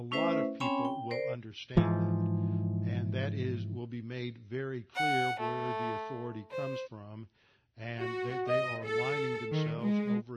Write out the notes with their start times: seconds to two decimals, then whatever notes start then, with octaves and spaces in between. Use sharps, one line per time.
0.11 A3 C#4 E4 B4 C5 E5
0.60 C4 C#4 C#5 G5 G#5 B5
0.85 G5
1.11 A#4 C5 D5
1.77 G#2 E3 F3
4.95 F#5
5.40 A3
6.50 C5
8.00 F#4
8.47 D#5
8.84 A4
9.51 D#3
9.80 G#3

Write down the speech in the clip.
lot of people will understand that and that is will be made very clear where the authority comes from and that they are aligning themselves over